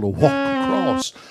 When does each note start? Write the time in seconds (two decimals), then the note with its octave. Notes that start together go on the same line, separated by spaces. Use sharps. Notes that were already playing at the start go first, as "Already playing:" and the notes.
0.22 C#4
0.56 C4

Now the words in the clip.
to walk across